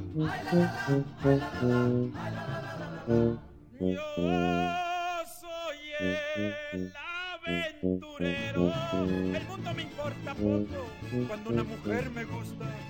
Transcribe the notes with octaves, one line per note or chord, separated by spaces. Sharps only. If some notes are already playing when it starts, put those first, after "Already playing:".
D#3
F3
C#3
C#3
B2
A#2
F#2
F2
F#2
G#2
F#2
F2
F#2
F2
F2
F#2
G#2
B2
A#2
G#2